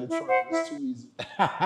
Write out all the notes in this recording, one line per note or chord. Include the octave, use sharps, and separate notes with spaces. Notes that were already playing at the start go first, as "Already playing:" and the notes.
E4
C5 F#5
E4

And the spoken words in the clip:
gotta try. It's too easy.